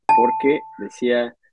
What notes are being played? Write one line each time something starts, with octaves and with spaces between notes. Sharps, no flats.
A5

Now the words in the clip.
porque decía